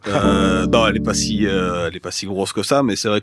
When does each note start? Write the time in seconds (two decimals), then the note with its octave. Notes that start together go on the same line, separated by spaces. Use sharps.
0.22 C#2 C#3 F#3 A3 D4